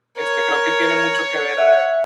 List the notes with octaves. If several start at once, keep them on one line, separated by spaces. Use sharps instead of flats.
A#4 C#5
E5 F#5